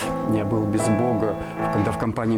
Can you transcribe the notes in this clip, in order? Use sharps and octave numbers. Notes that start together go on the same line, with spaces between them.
A2 E3 C4
A2 E3 E4
A2 E3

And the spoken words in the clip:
я был без Бога, когда в компании